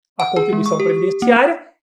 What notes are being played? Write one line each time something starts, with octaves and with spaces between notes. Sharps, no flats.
F#5
G#4
G#3
C#6
G4
A#3